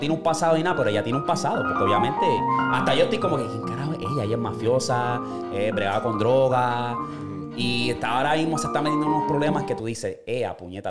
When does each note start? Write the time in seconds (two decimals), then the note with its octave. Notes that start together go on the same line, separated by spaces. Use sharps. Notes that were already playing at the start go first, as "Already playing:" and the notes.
Already playing: A#3 D6
0.08 G3
0.29 D#4 D#6
0.50 F3
0.70 D#3 F6
0.92 D#4
1.12 F4 D#6
1.33 G3
1.54 C4 F6
1.65 D#6
1.75 F4 D6
1.86 C6
1.97 G3 G#5
2.17 A#3 A#5
2.37 C3 A#5
2.48 C6
2.59 C3 F6
2.69 D#6
2.80 G3 D6
3.01 A#3
3.21 A#2 D#6
3.42 C4
3.63 F3 D6
3.84 D#4
4.05 F3 D6
4.26 G#3
4.47 A#2
4.68 A#2
4.88 G#3 C6
5.03 D#6
5.09 C4 D6
5.30 F4
5.52 A#3
5.72 G3 F6
5.93 A#3 D#6
6.05 C6
6.14 D#4 D6
6.35 C4
6.51 F6
6.56 A#3 D#6
6.76 A#3 D#6
6.92 C6
6.98 D3 D6
7.18 D3
7.40 A#3
7.60 G3
7.81 D#4
8.02 C4
8.23 D4
8.44 A#3
8.55 D#6
8.65 F4 D6
8.85 D4 C6
9.07 G#3 A#5
9.27 D3
9.49 G3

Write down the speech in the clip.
tiene un pasado y nada, pero ella tiene un pasado. Porque obviamente, hasta yo estoy como que, ¿quién carajo es ella? Ella es mafiosa, eh, bregada con droga. Y está, ahora mismo se está metiendo en unos problemas que tú dices, ¡eh, puñeta,